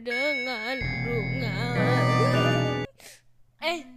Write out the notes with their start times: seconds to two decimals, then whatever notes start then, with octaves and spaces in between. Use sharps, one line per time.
0.10 G#6 C#7
0.81 E1 C3 C7
1.75 B2 F#3 B3 C4 D#4 D5 B6
2.33 D4 F#4 G#4 F#6 F7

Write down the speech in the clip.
dengan bunga. Eh